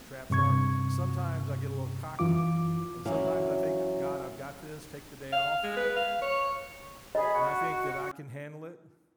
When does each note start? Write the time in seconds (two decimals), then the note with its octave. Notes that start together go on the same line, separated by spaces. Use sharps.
0.30 G2 C3 C#6 G#6
2.19 F#2 E3 F4 D6
3.05 F#2 E3 F#3 E4 F5
5.33 F5
5.63 G#3
5.77 B4
5.97 F5
6.22 C#5
7.15 G#4 D#5 B5
7.32 F#4